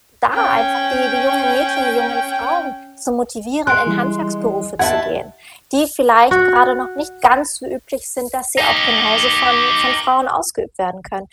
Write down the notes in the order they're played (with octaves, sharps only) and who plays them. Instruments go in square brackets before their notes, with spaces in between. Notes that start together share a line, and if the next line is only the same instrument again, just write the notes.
[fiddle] C#4 G5
[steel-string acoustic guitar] G#3 [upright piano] C6 [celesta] F#6 D7
[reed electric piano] E3 G3 E4
[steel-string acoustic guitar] D#2 E4 A5 [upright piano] F#5 [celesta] G#6
[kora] F#4
[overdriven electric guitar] D#4 G4